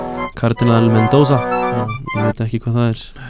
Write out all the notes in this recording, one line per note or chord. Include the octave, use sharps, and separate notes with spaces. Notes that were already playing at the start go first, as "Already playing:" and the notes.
Already playing: E2 B2 F#3
C6
B2 F#3 B3 B5
C6
D6
E6
D6
D6
C6
D3 G3 D4 D6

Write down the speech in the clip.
Cardinal Mendoza, Já, ég veit ekki hvað það er.